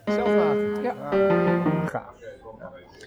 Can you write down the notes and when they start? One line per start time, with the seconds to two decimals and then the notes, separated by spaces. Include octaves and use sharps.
0.07 G#3
0.26 G#3
1.12 G3
1.30 F3
1.47 F3
1.66 D#3